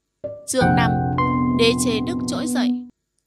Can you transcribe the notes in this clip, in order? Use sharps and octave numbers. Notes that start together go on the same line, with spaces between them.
D5
A#1 F2 C3 C4 F#5 G5
B3 C6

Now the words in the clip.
Chương 5. Đế chế Đức trỗi dậy.